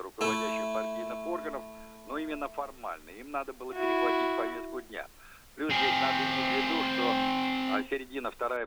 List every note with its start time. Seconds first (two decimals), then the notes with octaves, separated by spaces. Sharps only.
0.21 A3 E4
3.74 E4 F#4
5.70 C4 G#4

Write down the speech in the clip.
руководящих партийных органов, но именно формально. Им надо было перехватить повестку дня. Плюс здесь надо иметь в виду, что а, середина, вторая